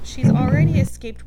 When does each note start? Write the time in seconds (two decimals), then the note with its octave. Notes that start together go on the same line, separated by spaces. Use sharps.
0.23 A#2 D3 F#3 A3
0.38 F1 E2 G#2 C#4
0.52 B1 A2 D3 D#3
0.73 F2 G#2 C#3 F#3